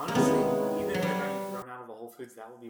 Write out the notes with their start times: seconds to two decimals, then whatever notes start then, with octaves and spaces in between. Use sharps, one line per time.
0.08 A#3
0.15 C3 D#3 G#3 B3 C#4 E4
0.94 F#3
1.02 G3